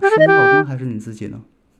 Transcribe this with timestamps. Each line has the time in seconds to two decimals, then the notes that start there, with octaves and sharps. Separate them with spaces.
0.02 G4
0.10 A4
0.19 D#5
0.27 G4